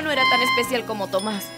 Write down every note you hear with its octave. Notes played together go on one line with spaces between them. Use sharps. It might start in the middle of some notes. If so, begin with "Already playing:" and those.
C6